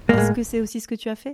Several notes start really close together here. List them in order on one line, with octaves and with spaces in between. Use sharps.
A#3 A2 G#3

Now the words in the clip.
Est-ce que c'est aussi ce que tu as fait?